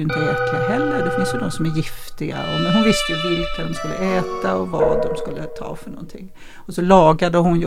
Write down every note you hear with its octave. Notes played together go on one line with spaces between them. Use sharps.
B2 B4 G5 D#6 F#6
D5 E6
D5 E5
F#3 A#3 C#6
A#4 B4 D#5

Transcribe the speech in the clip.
inte ätliga heller. Det finns ju de som är giftiga, och, men hon visste ju vilka de skulle äta och vad de skulle ta för någonting. Och så lagade hon ju